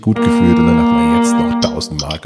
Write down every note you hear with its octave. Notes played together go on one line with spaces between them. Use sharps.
G3 A#3